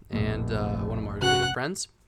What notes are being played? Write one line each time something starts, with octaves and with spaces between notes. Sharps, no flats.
F1 A#1 A#2 A3 A#3
C3 C#4 F#4 F#5 F#6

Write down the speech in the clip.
and uh, one of Mar's really good friends